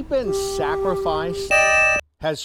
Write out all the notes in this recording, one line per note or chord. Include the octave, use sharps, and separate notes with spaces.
G4
D5 D#5 G5 E7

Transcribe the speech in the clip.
been sacrificed? Has